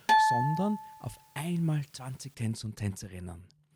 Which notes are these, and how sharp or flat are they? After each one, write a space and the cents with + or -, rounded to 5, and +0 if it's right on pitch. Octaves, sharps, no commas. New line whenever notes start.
A5 -20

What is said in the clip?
sondern auf einmal 20 Tänzer und Tänzerinnen.